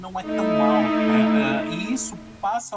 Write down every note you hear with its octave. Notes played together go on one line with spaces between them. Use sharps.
A3 D#4 E4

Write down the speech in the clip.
não é tão alta. Né? Uh, e isso passa